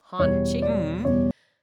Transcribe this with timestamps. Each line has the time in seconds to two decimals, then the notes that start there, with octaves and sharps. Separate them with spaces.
0.19 E2 B2 G3 C#5
0.62 D5
1.05 E2 B2 G3 C#5